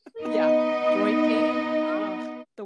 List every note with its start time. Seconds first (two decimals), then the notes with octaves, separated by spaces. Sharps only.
0.21 B3 D#4 D#5